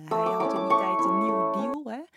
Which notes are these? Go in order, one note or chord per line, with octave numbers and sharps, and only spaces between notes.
A3 E6
D6
C#4 E4 D6
D6
A3 C#6
C#4 E4
A3
C#4